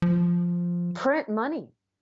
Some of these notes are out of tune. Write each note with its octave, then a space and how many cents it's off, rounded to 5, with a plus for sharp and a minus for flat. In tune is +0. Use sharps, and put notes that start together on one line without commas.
F3 +0